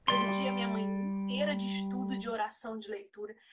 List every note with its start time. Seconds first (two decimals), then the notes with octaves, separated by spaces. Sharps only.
0.08 G3 D5 C6